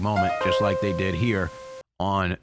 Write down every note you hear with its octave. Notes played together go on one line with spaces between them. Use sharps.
F5
D#5
C5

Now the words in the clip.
moment, just like they did here on